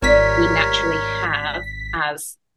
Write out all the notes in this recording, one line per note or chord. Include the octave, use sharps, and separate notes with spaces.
G#1 G3 D4 F4 A#4 C#5 B6